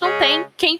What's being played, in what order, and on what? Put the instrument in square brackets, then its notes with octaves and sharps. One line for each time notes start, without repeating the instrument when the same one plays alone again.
[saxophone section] C#3 G#3 C#4 G#4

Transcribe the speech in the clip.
não tem quem